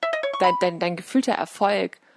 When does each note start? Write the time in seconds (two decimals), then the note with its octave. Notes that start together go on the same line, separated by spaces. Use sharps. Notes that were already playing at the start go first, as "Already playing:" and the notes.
0.03 E5
0.13 D#5
0.23 C#5
0.33 C#6
0.44 B5